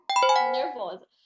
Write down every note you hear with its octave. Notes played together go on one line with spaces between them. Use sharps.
G5
B5
C5
G#5
F#5